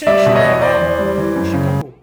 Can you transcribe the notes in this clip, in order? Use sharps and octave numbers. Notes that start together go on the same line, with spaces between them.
G3 D5 E5
B2
C#5 D#5
E2
E2 C5 D5
E2
G3
E3
F#2
C#3